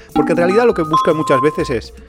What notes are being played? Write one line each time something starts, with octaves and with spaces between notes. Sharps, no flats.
B3
D#6
C6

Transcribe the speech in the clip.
Porque en realidad lo que buscan muchas veces es,